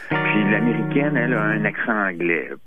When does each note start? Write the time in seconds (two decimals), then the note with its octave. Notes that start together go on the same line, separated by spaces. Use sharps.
0.11 D#3 F#3 A#4 D5